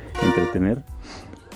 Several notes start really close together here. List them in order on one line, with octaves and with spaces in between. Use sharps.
F4 A#4 D5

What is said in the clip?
entretener.